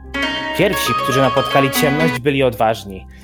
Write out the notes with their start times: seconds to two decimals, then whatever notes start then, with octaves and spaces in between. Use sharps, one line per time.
0.14 C#4
0.22 D#4
0.73 C#5
0.86 D#5
0.98 C#5
1.12 D#5
1.24 C#5
1.37 D#5
1.50 C#4 C#5
1.75 B3 B4
2.00 B3 B4